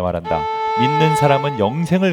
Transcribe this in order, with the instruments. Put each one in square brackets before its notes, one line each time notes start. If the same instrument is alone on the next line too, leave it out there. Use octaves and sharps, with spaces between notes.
[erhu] A4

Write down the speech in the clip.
말한다. 믿는 사람은 영생을